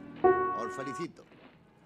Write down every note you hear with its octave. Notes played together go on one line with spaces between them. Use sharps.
F#4